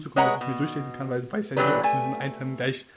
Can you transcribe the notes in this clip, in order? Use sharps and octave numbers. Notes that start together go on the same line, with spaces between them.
G#3 B4 C#5 D#5 F#5 A#5
B2
D3 E3 F#3 G3 B4
A3 G#5